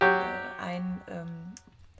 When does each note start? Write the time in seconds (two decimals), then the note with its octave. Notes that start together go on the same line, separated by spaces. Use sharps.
0.01 F#3 G4